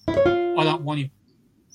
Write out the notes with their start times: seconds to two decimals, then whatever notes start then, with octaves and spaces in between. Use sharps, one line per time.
0.08 E4
0.17 C#5
0.26 F4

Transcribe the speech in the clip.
I don't want him.